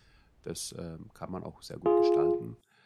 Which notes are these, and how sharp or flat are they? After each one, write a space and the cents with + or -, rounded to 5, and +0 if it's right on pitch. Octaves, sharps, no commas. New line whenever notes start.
F4 -5 G#4 +5